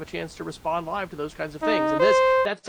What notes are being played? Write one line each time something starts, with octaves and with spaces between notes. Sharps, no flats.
D#4
C5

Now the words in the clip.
a chance to respond live to those kinds of things? And this, that's